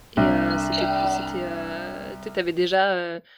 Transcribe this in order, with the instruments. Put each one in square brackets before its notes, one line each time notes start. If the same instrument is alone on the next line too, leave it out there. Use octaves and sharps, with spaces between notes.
[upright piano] C2 [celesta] D4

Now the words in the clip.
Et euh, c'était, euh... c'était, euh, t'avais déjà, euh,